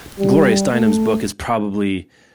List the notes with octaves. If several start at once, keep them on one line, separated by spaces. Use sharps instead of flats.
G3
A3